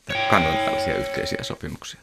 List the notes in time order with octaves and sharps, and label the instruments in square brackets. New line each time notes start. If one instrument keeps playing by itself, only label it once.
[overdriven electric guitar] C#5 G5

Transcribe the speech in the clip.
kannata tällaisia yhteisiä sopimuksia.